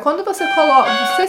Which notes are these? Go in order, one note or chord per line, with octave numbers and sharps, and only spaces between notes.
G5
C#5 F#5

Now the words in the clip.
Quando você coloca, você